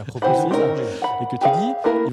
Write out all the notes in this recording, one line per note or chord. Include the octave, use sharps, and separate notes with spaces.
E3 G4 C5 F#5 B5
C4 C#4 D#4 E4 A#4
F#5 B5
G4 G#4 F5
A3 A#3 E4 A#4 B4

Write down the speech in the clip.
as proposé au boulanger. Et que tu dis, il